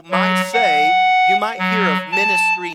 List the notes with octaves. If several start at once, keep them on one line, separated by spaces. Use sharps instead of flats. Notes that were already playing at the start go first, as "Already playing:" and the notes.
F#3
F#5
F#3
A5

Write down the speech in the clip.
might say, you might hear of ministry